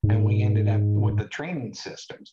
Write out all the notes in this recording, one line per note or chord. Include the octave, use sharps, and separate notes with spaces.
G#2